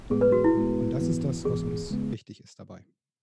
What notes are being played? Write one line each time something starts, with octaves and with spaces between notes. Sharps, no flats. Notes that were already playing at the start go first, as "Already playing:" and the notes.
A2 G#3 B3 G#4
B4
F#4
E4
A2 G#3 B3
G#2 E3 B3
G#2 E3 B3 G#4
C#3 G#3 B3